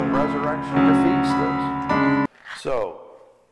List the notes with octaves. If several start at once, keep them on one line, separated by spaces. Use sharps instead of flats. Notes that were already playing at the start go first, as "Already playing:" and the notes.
Already playing: D2 C#3 F3 A3
B5
D2 C#3 F#3 C#4
B5
C#3 G#3 D4 B5